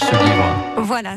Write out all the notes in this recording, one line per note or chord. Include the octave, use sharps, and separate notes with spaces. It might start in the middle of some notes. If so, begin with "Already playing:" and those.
C#4
B3
D5
D4
F#4